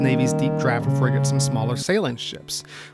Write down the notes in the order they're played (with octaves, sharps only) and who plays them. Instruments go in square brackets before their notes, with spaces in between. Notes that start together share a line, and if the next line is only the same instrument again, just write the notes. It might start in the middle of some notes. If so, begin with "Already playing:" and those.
Already playing: [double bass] D#3 [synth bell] G3 A#3 C#4
[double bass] C#3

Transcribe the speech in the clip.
Navy's deep draft frigates and smaller sailing ships,